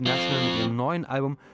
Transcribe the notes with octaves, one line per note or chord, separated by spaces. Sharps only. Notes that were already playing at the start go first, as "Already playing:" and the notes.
F3 C4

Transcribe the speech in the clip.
National mit ihrem neuen Album